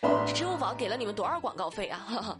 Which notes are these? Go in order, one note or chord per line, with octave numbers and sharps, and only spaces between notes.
A1 B3 D4 E5 B5 C6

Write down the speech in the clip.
支付宝给了你们多少广告费啊？